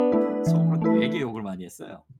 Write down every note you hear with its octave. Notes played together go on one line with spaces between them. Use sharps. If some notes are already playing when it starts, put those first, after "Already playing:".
Already playing: B3 D4
A3 E4 B4
E3
A3 E4 B4